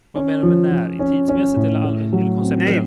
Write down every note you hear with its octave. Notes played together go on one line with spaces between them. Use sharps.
C#4
F3
F3
C#4
C#4
A2
A3
F#3
C4
F#3